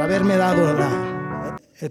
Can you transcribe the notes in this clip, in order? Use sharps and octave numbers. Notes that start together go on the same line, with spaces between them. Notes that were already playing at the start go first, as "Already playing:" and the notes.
Already playing: D4
B2
B2
B3 D4
D4
B2
F#4
F#3
D3
D2